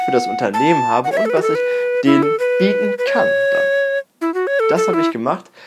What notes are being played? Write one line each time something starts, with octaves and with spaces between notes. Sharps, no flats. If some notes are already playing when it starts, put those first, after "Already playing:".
Already playing: F#5
A5
F#5
C#5
E5
A4
B4
F#4
A4
B4
E4
A4
B4
B4
C#5
E4
F#4
C#5
A4
A4
E4